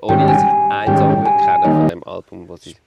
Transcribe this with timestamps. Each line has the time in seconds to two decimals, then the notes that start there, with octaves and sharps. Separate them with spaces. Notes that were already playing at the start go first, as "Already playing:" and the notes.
0.09 G#2 D#3 G3 C#4 G4 G5
0.28 G#5
0.87 G#2 D#3 G3 C#4 G4 G5
1.26 G#5
1.64 D#3 G3 A#3 D#4 C#5